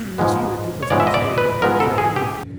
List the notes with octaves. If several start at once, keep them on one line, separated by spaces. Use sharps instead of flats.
G#2 F3 G#3 B3
C#5
G#2 F3 G#3 B3 D5
E5
D#5
D5
B4
G#2 F3 G#3 B3 A#4
A4
G#4
G4